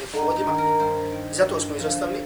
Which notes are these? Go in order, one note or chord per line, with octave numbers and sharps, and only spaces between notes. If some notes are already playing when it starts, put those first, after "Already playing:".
G2 D#4
D#4
D#3
A#4
G2 C5
D#3
G2
D3 F3